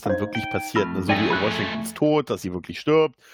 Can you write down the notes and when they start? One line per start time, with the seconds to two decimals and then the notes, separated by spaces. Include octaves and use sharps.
0.06 D#4 C5 F5 G#6
0.35 G5
0.76 F2 A3 B5 E6 F6 A#6
1.09 A3 G#4 D5 G5 G#5 C#6 E6 A#6
1.30 B5 F#6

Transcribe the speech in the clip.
dann wirklich passiert. Ne? So wie Washingtons Tod, dass sie wirklich stirbt